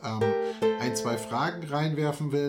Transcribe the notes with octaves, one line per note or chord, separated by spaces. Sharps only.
A3 G4 A#4
A3 A4 C5